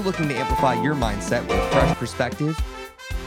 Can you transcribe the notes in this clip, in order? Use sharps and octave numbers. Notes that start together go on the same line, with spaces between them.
D#5 G5
A4
F2
A#3 C4 D5 D#5 F#5
E2 C#3 B3 D5 D#5 B5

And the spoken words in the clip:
looking to amplify your mindset with a fresh perspective,